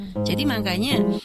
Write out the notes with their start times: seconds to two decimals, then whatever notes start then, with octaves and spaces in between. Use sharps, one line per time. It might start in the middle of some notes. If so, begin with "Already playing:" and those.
0.15 G#2
0.90 F3 G3 G#3 E4 F4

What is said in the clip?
Jadi makanya